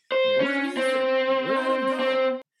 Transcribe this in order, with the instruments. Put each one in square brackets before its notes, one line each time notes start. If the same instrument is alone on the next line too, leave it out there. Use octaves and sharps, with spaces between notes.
[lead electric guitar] C5
C#4
C4
C4